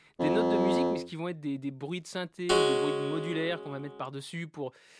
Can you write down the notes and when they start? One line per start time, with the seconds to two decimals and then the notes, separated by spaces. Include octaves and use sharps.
0.20 F2
2.49 G#3 C#4 F#4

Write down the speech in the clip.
notes de musique, mais ce qui vont être des, des bruits de synthé ou des bruits de modulaires qu'on va mettre par-dessus pour